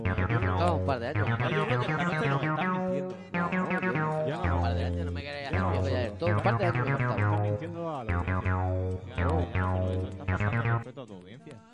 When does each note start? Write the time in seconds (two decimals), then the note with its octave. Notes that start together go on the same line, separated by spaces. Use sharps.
0.05 F#2
0.18 F#2
0.29 A#2
0.42 F#2
1.15 G#2
1.27 A#2
1.39 B2
1.51 D#3
1.70 B2
1.88 D#3
2.00 F3
2.12 D#3
2.24 C#3
2.43 D#3
2.61 F#3
3.34 F3
3.52 F#3
3.70 F#3
3.82 F#3
3.95 D#3
4.44 F2
5.53 F#2
6.26 G#2
6.44 A#2
6.62 A#2
6.75 B2
6.87 C#3
6.99 B2
7.17 G#2
8.09 F2
8.27 F#2
8.45 F#2
9.18 F2
9.55 F#2
10.28 F#2
10.40 G#2
10.52 A#2
10.65 A#2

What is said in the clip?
Noche faltaba que- un par de años. Juan un par Andrés, de yo creo que esta noche nos están mintiendo. No, yo Ah, me ya faltaba no un par de ya- años, no me queréis ya hacer no viejo ya todo. Un par de años me faltaba. Estás mintiendo a la audiencia. Efectivamente, ya no solo eso, estás faltando al respeto a tu audiencia.